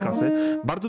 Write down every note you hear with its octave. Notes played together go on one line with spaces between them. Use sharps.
G3
F#3
A#3
D#4